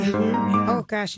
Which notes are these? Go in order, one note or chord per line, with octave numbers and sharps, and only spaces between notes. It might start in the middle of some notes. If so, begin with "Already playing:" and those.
Already playing: G3
G#2 C5
A#3 A#5
G#2 D6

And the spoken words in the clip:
Mhm. Yeah. Oh, gosh.